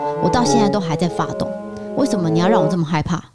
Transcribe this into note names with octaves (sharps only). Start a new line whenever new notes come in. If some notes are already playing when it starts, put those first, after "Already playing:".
Already playing: D3 D4
E3
F#2 C#3 C#4
E3
A2 G#3
F#3
A2
F#3
A2
A3
F#3 A3
G#3